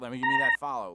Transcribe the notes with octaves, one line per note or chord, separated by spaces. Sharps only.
A#5